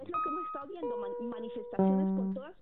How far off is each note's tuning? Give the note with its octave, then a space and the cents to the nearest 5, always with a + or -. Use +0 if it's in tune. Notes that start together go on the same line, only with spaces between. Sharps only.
D#6 +20
B4 -40
G3 -40